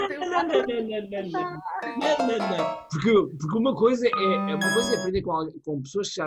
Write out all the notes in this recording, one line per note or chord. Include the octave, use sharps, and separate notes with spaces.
G4
A#3
A4 A#4 D5 F#5 A5
C5 F5
A3 C4 E4 F4
A#3 D#4 C#5 E5
G3 D#6
F#3 E4 A#4 G#6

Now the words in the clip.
Não, não, não, não, não, Porque, porque uma, coisa é, uma coisa é aprender com, com pessoas que já